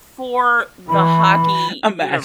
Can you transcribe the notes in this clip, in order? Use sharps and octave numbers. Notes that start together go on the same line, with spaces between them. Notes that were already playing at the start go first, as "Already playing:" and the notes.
E3 B5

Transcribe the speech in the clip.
for the hockey Imagine.